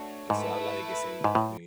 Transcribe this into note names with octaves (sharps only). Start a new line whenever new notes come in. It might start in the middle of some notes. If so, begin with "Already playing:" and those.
Already playing: A3 D4 F#4 C#5
G#2 A3 E4 B4
G#2
A2